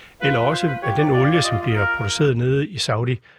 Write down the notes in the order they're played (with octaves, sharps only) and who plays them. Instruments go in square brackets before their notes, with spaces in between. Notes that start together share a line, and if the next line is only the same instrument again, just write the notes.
[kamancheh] F4 [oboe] B4
[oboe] C5
B4
[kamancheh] G4 [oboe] C#5
[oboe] D5
[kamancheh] F4 [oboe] D5
[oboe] D5
D5
D#5
A#4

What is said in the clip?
Eller også at den olie, som bliver produceret nede i Saudi